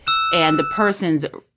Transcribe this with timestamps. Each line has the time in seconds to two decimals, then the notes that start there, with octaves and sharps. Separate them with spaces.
0.07 E6 F#6 E7
0.25 F#6
0.44 F#6
0.62 F#6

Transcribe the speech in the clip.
And the person's